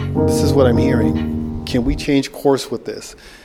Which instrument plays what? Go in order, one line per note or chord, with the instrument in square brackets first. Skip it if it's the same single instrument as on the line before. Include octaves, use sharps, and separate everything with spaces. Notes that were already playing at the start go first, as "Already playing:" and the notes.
Already playing: [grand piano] F#1
F2 D#3 A#3 D#4
F#1
F2 D#3 A#3 D#4
D#2